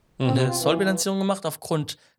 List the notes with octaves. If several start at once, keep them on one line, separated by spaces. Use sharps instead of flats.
C4
C3
F4
E3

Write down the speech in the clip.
mhm. eine Sollbilanzierung gemacht aufgrund